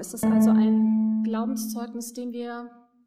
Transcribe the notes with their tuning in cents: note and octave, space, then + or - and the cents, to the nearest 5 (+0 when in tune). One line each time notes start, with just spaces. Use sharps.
A3 -10